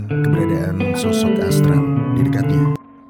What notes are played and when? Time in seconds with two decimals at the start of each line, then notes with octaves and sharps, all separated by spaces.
0.11 D3
0.33 E3
0.80 B3
1.03 A3
1.26 G3
1.49 D3
1.72 C#3
1.96 B2
2.19 C#3
2.43 D3